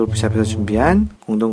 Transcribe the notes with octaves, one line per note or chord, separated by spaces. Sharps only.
F#2 A2
D2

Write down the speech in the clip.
골프샵에서 준비한 공동